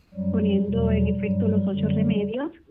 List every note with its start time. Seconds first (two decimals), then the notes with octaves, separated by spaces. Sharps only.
0.14 F#2 F#3 G3
0.66 E2 B2 F#3 G3
1.17 G2 F#3 G3
1.70 F#2 D3 F#3 G3